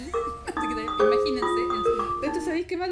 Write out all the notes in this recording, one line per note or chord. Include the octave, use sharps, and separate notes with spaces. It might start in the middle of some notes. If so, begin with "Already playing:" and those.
A#4 D6
D#4 D#6
D#6
G#4 C5 D6
F4 D#6
D#6
A#4
D6
D#4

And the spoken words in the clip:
Así que imagínense en su... De hecho, ¿sabéis qué más?